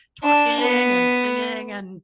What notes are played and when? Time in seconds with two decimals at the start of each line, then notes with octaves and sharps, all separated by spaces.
0.23 D4
0.60 B3